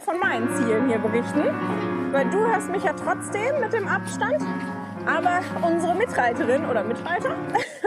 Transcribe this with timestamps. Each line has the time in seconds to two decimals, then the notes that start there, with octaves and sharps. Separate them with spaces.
0.13 F#4
0.23 A2 C#4 F4
0.45 D4
0.51 F#3 C#4
0.78 G#2 B3
1.06 F#3 C#4
1.34 A2 B3 D4
1.53 D4 F#4
1.62 F#3
1.71 F4 G#4
1.90 F2
2.18 C#3 F#3
2.45 F#2 D4 F#4
2.74 F3
3.00 A2 D4 F#4
3.29 F3
3.57 A2
3.84 F#3
4.12 F2
4.40 C#3 F#3
4.67 G#2
4.96 F3 F4
5.10 D4
5.23 G#2 C#4
5.51 F#3
5.79 F#2
6.07 F3
6.34 G#2 B3 D4
6.62 F3
6.89 F#2
7.18 D3 F3 F#4
7.29 F4
7.38 D4
7.46 C#4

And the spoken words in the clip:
von meinen Zielen hier berichten. Weil du hörst mich ja trotzdem mit dem Abstand. Aber unsere Mitreiterin oder Mitreiter